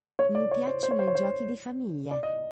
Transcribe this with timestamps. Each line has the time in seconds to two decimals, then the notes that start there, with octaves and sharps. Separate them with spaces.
0.19 C#5
0.35 D5
0.51 C#5
0.67 C5
0.83 C5
0.91 C#5
0.99 C5
1.08 C#5
1.15 C5
2.11 D5
2.23 D#5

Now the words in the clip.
Mi piacciono i giochi di famiglia.